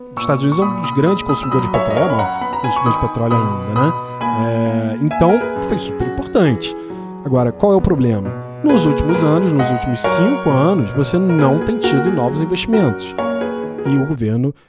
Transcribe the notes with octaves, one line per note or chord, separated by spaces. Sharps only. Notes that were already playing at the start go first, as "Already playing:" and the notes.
Already playing: B3
A#2 C#6 E6
C#6
A#2 B5 D#6
B5 D#6
G#3 B5 D#6
B5 D#6
E6
F#3 B5 D#6
C#5 E5
D#5
F#2 A#4 C#5
B5
F#5 A#5
B3 B5
A#5
G#5 B5
C#6
D#3 B5 D#6
B2 B5 D#6
B2 B5 D#6
A#3 G#5 B5
A#3
A#3 E5 G#5
A#4
G#4 B4
F#2
G#4
F#2 F#4
E3 G#4
F#3
E2
B3
B2
A#3 G#4 B4
A#4
G#2 G#4 B4
G#2 D#5 F#5
F#3 A#4 C#5
B2
B2
A#4
A#3 G#4 B4
G#4
A#3 F#4 A#4
F#4
G#4
F#3
F#2 F#4 A#4
A#3 A#4 C#5
G#4 B4
D#3
G#4
F#4 A#4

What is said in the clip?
Estados Unidos é um dos grandes consumidores de petróleo, é o maior consumidor de petróleo ainda, né? É, então, foi super importante. Agora, qual é o problema? Nos últimos anos, nos últimos cinco anos, você não tem tido novos investimentos. E o governo,